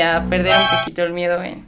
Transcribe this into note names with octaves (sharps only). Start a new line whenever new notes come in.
B1
E5 G5 G#5 C#6 G6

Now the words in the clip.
a perder un poquito el miedo en...